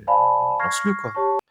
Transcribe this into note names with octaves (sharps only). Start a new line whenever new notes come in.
C5 D5 F5 G#5 A5 B5
C#6 F6 G#6 A#6 C7
G4 C#5 A5 C#6